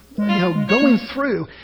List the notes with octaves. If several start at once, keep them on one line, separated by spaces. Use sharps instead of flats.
G#3
G3 F4
G#3
C#5
A#3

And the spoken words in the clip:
you know, going through